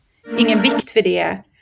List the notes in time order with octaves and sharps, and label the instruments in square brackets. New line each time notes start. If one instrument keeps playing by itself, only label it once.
[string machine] A3 A#3 D4 A#4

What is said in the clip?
ingen vikt vid det